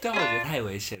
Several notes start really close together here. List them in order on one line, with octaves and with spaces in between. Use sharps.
G#4 C#4 F4 D4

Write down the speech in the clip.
对，我也觉得太危险。